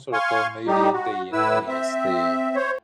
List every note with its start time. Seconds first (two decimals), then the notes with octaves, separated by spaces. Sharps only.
0.13 F5 G#5 C6 C#6
0.68 G3 D#4 G4
0.94 F#4
1.33 A2 E4 B4 E6
1.68 C4 E5
2.56 C5 C#5